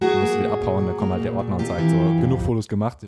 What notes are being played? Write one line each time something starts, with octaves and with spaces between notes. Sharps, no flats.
F#3 F#4 G#4
A#3
A#2
A#2
F#3
A#3
A#2
A#2
C3 F4 G4
E3
F2
F2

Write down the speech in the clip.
musst du wieder abhauen. Dann kommt halt der Ordner und sagt so, genug Fotos gemacht.